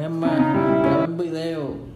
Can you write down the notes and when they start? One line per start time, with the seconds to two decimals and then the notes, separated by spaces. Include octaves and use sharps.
0.25 C#3 D#4
0.39 C#3
0.54 G3 E4
0.69 G3
0.84 C#4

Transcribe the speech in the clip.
Es más, graben video,